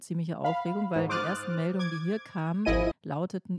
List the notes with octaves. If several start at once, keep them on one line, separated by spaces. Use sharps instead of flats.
F5 B5
G#2
C5 D6 D#6 F6 F#6 A6
D6 G#6
G#1 F3 E4 D#5 G#5 D#7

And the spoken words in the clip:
ziemliche Aufregung, weil die ersten Meldungen, die hier kamen, lauteten,